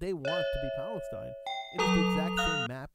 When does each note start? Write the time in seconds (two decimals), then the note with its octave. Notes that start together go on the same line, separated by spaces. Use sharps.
0.25 C#5 E5
1.47 G5
1.78 F#3 A4 A#5 D#6 F7
2.37 F5 D#6 F6 F#6 F7